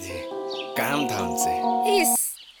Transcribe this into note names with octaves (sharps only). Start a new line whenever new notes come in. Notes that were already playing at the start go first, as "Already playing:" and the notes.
Already playing: E4
C5
G4
G4
A#3
F#4
A#3
F#4
A#3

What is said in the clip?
थे। काम था उनसे। इस